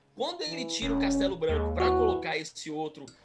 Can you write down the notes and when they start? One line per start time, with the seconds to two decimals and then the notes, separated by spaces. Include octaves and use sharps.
0.47 E3
0.82 E1 C#4
1.49 D#2 G#3
1.80 E3 F#4